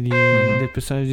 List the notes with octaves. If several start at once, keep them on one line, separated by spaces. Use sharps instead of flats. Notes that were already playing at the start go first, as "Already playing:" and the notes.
C5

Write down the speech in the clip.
di- Mhm. del personaggio